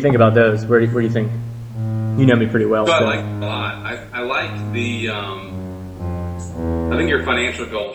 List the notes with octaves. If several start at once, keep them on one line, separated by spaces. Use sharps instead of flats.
A2
A#2
A2
G#2
G#2
F#2
F2
E2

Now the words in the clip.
think about those? Where do, where do you think? You know me pretty well. So. I like a lot. I, I like the. Um, I think your financial goal